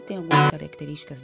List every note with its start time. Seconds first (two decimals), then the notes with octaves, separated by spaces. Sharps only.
0.31 D3 F#3 B3